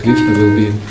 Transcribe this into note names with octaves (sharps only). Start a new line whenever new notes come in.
D#4